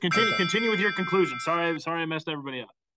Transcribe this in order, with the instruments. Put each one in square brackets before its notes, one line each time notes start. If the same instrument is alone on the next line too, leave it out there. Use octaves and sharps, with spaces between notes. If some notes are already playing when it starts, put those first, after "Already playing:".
[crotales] E6 G6 C7 D7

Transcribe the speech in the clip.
continue. Like continue with your conclusion. Sorry, sorry, I messed everybody up.